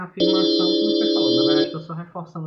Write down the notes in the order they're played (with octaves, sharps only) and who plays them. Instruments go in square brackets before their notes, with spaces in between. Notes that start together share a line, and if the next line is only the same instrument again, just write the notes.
[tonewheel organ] D4 E4 F4 G#4 C5 D5